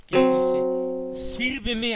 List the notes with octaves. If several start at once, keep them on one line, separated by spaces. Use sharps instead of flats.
F#3 C4